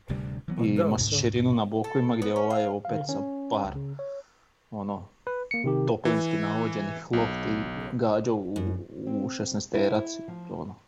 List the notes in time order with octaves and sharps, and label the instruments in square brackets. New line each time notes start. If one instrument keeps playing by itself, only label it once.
[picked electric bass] D1 D2 C3 G3
E3 F#3 B3
D2 G#2
[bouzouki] A4
B3
C#4
F5
[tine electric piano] F5
C#4
C#2
C#3
C#5
B4
A#3 C#7
C3 D#3 G4
[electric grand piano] E3
B1
[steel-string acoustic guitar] F#2
[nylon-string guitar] C4
E4
F3